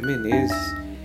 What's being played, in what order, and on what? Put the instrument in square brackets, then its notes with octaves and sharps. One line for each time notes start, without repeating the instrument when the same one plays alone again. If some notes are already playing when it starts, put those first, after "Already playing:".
[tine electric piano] F#6
[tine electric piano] F#2 [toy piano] D4 E5
[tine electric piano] E2 E6 A#6 [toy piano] E5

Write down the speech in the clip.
Menezes